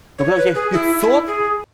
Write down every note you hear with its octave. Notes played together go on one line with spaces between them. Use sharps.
C#5
B4
G#4
E4
E4
G#4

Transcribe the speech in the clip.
Но когда у тебя их 500,